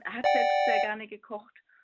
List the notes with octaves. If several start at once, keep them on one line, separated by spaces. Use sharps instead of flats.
D5 F#5 G5